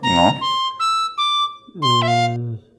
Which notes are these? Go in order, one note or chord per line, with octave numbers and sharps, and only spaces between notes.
A#5
C6
E6
D6
C6
E5
F5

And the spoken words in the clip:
no, Mm,